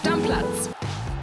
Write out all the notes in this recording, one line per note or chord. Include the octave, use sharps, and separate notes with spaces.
F#2 E3 G#3 B3 G#4
G#4
A4
B4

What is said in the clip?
Stammplatz.